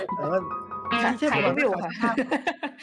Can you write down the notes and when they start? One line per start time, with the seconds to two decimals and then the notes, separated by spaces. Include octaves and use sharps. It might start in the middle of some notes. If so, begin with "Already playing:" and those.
0.09 B5
0.23 D#6
0.30 C#6
0.41 C#6
0.51 D#6
0.71 D#6
0.85 C#6
0.92 A#3 D#6
1.34 C#3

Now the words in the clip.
เออจริงๆใช่ประมาณนักข่าว